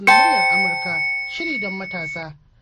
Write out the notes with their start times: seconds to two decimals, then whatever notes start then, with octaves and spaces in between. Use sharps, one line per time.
0.07 C5 G5 A5 C#7